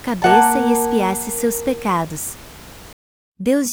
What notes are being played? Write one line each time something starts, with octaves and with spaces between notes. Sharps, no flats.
A#3 F#5 A5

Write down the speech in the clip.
cabeça e expiasse seus pecados. Deus